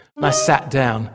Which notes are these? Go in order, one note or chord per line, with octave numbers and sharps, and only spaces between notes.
D4
G4
D#5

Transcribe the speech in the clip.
and I sat down.